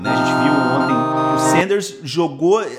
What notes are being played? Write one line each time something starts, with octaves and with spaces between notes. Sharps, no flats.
C3 F3 C4 D#4 F6
F6
C3 D#3 C4 D#4 D#6
D#6
A#5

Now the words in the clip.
Né? A gente viu ontem. O Sanders jogou.